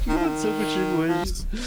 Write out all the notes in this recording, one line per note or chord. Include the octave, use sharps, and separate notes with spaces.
D#3
F3
D#3
F3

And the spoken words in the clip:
O que aconteceu contigo hoje?